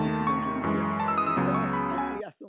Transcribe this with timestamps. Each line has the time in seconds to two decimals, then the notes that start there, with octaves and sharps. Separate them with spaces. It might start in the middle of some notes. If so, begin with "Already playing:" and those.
Already playing: D#2 D#3 A3 A5
0.27 C#6
0.63 F#2 E3 G#3
1.00 A5
1.08 E6
1.18 D#6
1.27 E6
1.36 C#2 C#3 F#3 B3 D#6
1.54 C#6
1.73 B5
1.98 G#5